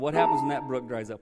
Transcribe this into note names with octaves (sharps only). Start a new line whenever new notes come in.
D#4 G#4 A5 A#5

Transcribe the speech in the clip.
What happens when that brook dries up?